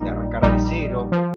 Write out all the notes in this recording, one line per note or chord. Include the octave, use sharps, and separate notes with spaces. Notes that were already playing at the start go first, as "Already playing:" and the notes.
Already playing: A#1 A#2 G3 D#4
A#1 A#2 G3 D#4
F3